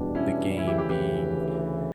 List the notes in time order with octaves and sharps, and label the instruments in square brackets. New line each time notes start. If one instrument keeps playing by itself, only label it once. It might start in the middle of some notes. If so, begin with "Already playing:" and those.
Already playing: [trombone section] E2 B2 G3 D4
[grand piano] C#4 E4
[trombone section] D2 C#3 E3 [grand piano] C#4 E4
[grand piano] E4 G4
E4 G4
G4 B4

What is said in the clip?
the game being